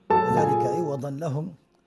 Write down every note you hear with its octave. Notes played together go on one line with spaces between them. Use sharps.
F#3 A4 A5
A#2
G#4 G#5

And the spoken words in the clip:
وذلك عوضا لهم